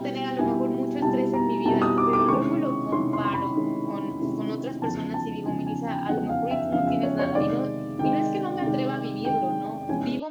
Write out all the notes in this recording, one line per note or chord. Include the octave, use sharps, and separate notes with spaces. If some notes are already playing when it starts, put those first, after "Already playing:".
Already playing: B2 G3 C4 E4 G5
B2 G3 C4 E4 G#5
B2 G3 C4 E4 A5
A#5
B2 G3 C4 E4 A5
D#6
D6
D6
C3 D#3 G#3 C#4 E4 C#6
C3 D#3 G#3 C#4 E4 C6
C6
C6
B5
C3 D#3 G#3 C#4 E4
C3 D#3 G#3 C#4 E4
E2 C#3 F3 A5
A5
E2 C#3 F3 G#5
G#5
G5
E2 C#3 F3 F#5
F5
E5
E2 C#3 F3 F5
E5
C#5
C#5
C3 D#3 G#3 D5
C3 D#3 G#3 G5
C3 D#3 G#3
C3 D#3 G#3 G5
E2 C3 E3 G#3 C#4 G#5